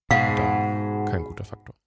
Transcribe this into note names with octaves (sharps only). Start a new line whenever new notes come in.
G#2 B2 G#4 F5 F#5